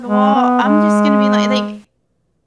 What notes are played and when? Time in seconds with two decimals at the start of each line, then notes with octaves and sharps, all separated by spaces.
0.06 G#3
0.34 B3
0.63 G#3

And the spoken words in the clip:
the wall. I'm just gonna be like, like,